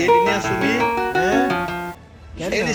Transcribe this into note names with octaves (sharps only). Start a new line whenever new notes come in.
A#4
A2
A2
C#4
A#3
F#4
F#4
C#4
F3
F3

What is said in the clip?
ele nem assumir? Quero ele não.